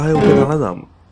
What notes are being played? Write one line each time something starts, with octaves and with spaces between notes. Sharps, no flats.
G2 F3 G#3 C4 C#4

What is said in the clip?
হয়ে উঠে দাঁড়ালাম